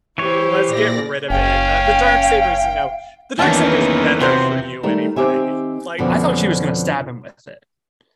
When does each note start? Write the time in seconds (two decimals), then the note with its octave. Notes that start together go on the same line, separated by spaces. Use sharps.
0.18 E3 E4 G4 C5 C#5
0.67 A#2 D5 A#6
1.30 F#1 C#4 F5 G5
3.39 E2 D#3 E3 A#3 C#4 D4 A5
4.20 C3 F3 F#3 C5
4.83 D#3 G3 A3
5.16 D#3 C4 G4 E5 G#5
5.98 F2 B2 D3 F3 C#4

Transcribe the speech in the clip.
let's get rid of it. Uh, the dark sabers, you know, the dark saber's better for you anyway. Like I thought she was going to stab him with it.